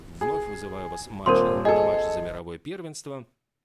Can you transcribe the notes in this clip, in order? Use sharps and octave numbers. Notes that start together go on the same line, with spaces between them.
G#4
D#1 C4 A#4 C5 C6
G#4 A4 D#5